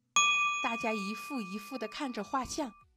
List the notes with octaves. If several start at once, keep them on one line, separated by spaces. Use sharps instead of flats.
D6 D#7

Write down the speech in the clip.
大家一幅一幅地看着画像，